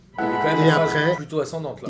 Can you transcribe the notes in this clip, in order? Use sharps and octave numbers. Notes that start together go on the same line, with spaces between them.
G#3 E4 A4 B4 E5 F#5 B5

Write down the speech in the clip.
Il est quand même Et en phase plutôt ascendante là.